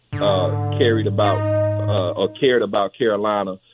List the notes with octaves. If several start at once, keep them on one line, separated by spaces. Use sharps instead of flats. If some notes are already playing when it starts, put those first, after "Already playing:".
G#2 D3
D#4